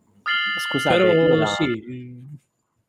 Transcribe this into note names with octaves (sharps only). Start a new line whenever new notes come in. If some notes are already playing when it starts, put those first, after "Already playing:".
D#6 F6 A6 C7 F#7 G7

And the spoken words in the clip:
Scusate, però la- sì,